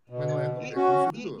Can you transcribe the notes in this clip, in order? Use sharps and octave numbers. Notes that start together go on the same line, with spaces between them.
B2
C#4 F#4